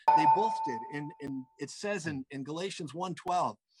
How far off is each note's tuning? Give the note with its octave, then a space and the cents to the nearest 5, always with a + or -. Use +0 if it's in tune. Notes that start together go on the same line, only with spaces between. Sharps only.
A5 +15